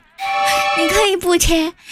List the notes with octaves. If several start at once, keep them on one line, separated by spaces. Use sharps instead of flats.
D5 G5 C#6 E6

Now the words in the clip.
你可以不切，